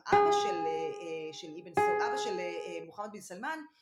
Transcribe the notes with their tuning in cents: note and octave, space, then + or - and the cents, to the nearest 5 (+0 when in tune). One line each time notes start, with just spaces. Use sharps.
G#4 -25
G#4 +10